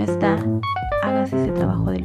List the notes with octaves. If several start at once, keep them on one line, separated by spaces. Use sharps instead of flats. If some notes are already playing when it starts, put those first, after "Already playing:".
F3
E3
A2
C#6
F#5
D5
C4
C3
F3
A1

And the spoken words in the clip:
está, hagas ese trabajo del